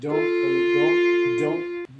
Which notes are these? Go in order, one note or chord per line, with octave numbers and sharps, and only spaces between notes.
F4 A4